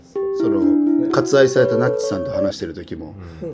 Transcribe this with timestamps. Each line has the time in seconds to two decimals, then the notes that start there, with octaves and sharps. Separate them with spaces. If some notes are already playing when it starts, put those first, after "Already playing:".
0.16 G4
0.40 E4
0.62 D4
0.87 E4
1.10 F#4
1.41 G4
1.56 C#5
1.64 B4
1.72 A4
2.03 C#5
2.34 D5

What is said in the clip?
そうそのね割愛されたナッチさんと話してる時もうん。